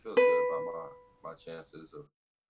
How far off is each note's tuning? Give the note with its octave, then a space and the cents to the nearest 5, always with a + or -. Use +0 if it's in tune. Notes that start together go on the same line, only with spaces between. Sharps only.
B4 +5